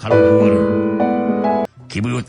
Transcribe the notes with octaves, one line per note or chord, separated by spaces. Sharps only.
A2 B4 D5
G#3
A2
B3 D5 F#5
G#3
E5 G#5